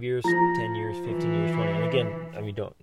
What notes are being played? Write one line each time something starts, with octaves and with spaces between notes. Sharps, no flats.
F3 A#5 A#6
E3